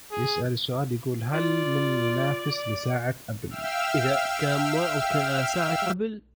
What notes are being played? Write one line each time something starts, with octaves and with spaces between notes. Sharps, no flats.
G#4
F4 D5
E5 F5 G5 E6 F6